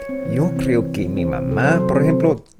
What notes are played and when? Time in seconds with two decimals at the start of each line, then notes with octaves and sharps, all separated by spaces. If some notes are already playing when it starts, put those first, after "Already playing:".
Already playing: C#5
0.09 C4
0.25 E3
0.40 C3
0.56 C4
0.71 C4
0.87 C4
1.02 C4
1.17 C4
1.33 C3
1.48 C3 A4
1.64 F#3 C5
1.80 C3
1.95 C4
2.11 C4